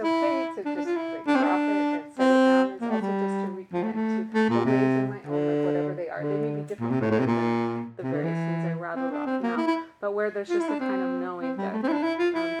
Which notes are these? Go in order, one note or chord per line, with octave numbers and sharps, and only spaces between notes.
E4
D4
D4
F4
E4
D4
C4
D4
C4
A#3
A3
G3
F3
A3
A3
A3
A#2
C3
D3
D3
A#2
C3
A2
A2
C3
A#2
C3
D3
E3
C4
D4
C4
A#3
E4
E4
F4
E4
D4
C4
C4
G3
A3
C4
E4
D4
E4
F4
E4